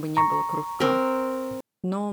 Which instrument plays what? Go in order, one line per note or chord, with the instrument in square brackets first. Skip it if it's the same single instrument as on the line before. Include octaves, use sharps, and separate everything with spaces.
[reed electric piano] A#5 C#6
[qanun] C4 A#4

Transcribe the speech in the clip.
бы не было кружка. Но